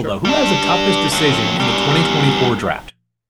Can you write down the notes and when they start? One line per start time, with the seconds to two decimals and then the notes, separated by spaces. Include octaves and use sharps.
0.25 G3 D4
1.12 F2 F#3
1.60 E2 G3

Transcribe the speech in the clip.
sure. though. Who has the toughest decision in the 2024 draft?